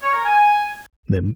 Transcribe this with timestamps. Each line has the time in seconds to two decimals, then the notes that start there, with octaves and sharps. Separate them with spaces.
0.02 C#5
0.13 A#4
0.24 G#5